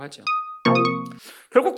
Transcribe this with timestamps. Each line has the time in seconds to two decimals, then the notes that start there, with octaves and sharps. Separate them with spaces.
0.27 D#6
0.65 C3 F3 A#3 C#6
0.75 D#6
0.85 C#6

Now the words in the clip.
하죠. 결국